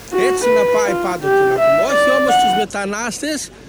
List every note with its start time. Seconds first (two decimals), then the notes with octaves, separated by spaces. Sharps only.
0.13 F#4
0.45 B4
0.86 F4
1.22 G4
1.59 E5
1.91 D5
2.29 F#5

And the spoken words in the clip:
Έτσι να πάει πάντοτε να πούμε. Όχι όμως τους μετανάστες,